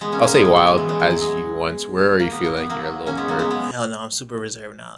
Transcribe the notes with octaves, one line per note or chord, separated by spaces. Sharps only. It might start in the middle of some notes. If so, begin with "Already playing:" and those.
G#3 B3
A#3 C#4
A#3 C#4
G#3 B3
G#3
F#3
G#3
E3
G#3
F#3
F#3
G#3
A#3
B3
A#3
B3
F#3 A#3
A#3 C#4
G#3 B3
F#3 A#3
G#3 B3
G#3 B3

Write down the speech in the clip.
I'll say wild as you once were, or you feel like you're a little more. Hell no, I'm super reserved now.